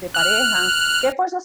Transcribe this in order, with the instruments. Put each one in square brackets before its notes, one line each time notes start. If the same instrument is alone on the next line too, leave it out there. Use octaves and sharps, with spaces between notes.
[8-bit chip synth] F6 F#6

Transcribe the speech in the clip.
de pareja. ¿Qué esfuerzos